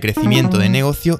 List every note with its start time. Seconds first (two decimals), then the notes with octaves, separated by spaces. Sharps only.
0.17 D#4
0.26 G#3
0.35 E4
0.44 F#3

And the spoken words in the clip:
crecimiento de negocio